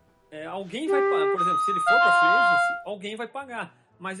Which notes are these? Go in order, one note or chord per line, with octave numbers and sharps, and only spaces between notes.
G4
D#6
F5
C6